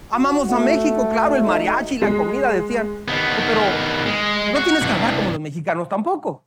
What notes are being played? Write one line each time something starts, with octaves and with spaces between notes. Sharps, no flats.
F#4
A3 F#4
D#4 E5
G#3
D#3 B3
G#3
F#4
C2 G2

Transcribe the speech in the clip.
Amamos a México, claro, el mariachi, la comida, decían. Pero no tienes que hablar como los mexicanos tampoco.